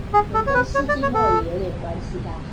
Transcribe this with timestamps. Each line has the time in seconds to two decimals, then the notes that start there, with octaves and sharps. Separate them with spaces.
0.13 G#4
0.34 A4
0.47 C#5
0.54 B4
0.75 C#5
0.89 D5
1.02 C#5
1.15 A4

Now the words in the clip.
可能跟世纪末也有点关系吧。